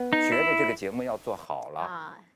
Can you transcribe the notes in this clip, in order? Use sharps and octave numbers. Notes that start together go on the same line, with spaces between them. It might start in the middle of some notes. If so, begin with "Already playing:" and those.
Already playing: B3
D#4
E4